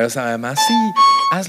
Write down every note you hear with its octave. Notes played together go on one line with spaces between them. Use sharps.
A5
C#6